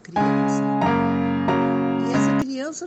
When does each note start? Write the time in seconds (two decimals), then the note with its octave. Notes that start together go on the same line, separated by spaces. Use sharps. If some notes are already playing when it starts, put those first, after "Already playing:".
0.16 C#3 G#3 G#5
0.81 F#2 C#3 A#3 A#5
1.48 C#3 F#3 A#3 A#5
2.14 C#3 G#3